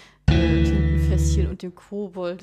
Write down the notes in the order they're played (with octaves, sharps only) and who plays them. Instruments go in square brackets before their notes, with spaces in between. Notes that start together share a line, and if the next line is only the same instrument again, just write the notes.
[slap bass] D2 E3